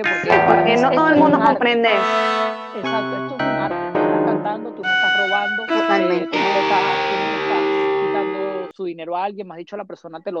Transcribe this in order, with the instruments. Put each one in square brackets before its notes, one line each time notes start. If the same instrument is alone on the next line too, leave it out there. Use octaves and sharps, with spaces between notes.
[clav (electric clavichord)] D#4 F4 G#5
E2 A2 G4
[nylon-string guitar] F4
F3 G3 C#4
[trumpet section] A3 B3 E5
[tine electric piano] C3 G#5 C#6 F#6
C#2 D#4 E5 G5 F#6
F3
D#3 F3 F#3 G#3 D4 D#4
[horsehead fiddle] F#5
E4
[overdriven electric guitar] G4 A#4